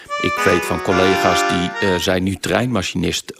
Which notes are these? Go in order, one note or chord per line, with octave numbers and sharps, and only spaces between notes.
D5
G#3 B3
F#3
G3 D4 F4
A#4 A#5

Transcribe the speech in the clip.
Ik weet van collega's die uh, zijn nu treinmachinist...